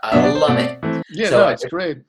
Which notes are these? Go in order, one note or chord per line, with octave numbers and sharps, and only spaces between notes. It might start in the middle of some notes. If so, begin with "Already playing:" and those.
B2 F#3 B3 D4 E5
D5
C5
B2 A3 C4 D5
E3 A3 C4